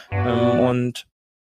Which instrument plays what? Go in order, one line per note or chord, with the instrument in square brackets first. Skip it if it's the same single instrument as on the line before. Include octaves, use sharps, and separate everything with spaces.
[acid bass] G2 [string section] B3 F#4 B4 D5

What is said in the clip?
ähm, und